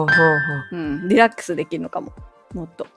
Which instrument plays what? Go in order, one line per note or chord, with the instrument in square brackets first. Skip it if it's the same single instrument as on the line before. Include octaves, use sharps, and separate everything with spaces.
[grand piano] G6 A6